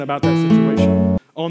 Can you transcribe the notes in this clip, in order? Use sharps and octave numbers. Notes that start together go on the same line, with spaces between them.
E3
A3
F#2